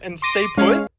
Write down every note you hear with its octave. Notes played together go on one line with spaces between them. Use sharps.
C6 D6 A#6 D#7
G#3 C#4 F5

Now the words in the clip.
And say put.